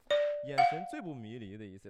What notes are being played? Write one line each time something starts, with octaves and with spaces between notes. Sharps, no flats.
D5
F5 F#5